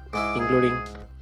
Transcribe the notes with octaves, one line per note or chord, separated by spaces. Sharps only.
G#2 G#3 E4 D6
G#4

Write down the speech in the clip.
including